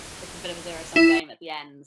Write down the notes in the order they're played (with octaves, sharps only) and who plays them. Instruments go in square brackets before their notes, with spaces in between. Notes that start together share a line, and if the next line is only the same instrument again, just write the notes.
[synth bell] E4